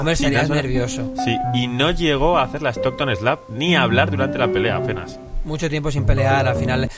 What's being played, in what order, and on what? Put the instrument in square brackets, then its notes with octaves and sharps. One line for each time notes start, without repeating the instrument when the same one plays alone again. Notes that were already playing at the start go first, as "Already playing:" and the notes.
[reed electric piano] C#4
D#2
C4
F#5
B2
[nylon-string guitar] C4
C5
F3
G2
D4
F#4
C3
[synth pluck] G#2
C#5
G2
D#2